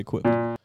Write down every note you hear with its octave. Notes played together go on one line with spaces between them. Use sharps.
A#2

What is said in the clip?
equipped.